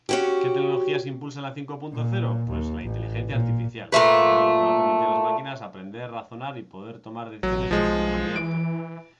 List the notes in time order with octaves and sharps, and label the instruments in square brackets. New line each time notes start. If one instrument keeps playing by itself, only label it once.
[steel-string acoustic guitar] C#4 F#4 G4
[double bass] A#2
D#2
A1
A#2
[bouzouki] A#2 F#3 A3 B4
[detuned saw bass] A1 [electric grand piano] F#3
[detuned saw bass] B1 [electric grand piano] F3 G#3
[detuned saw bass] E3 [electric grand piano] D7